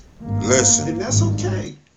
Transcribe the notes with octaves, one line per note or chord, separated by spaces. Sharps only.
G#1 G2 A#3
G#1 G2